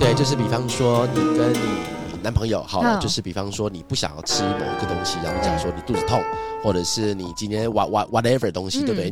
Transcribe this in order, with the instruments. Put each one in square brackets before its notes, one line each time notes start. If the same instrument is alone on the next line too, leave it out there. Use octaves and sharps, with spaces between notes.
[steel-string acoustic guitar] A2 C3 A#3 G4 C5 A#5
F#4 G4 A4 B4 C5
C3 G3
F#3 A#3 B3 D#4
G#3 B3 D4 D#4 G#4 A4
D2
[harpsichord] A#2 [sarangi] D3
[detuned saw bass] F#2 [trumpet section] D4 G4 [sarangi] G5
[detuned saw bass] D2 [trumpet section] C#4 E4 F#4 [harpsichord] C5
[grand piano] A4